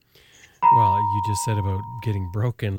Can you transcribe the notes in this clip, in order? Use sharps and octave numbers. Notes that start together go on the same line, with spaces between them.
A#5 B5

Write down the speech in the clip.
Well, you just said about getting broken.